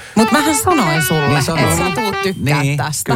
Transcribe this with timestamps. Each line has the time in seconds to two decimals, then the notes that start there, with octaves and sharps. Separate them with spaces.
0.19 A4
0.29 G4
0.39 A4
0.49 A4
0.71 G4
0.79 F#4
0.86 E4
0.95 F#4
1.56 E4
1.77 G4
1.98 A4
2.13 G4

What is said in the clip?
Mutta mähän sanoin sulle, Niin sanoin. että sä tuut tykkää Niin, tästä.